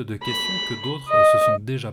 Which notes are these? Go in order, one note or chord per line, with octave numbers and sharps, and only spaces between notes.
B5
D#5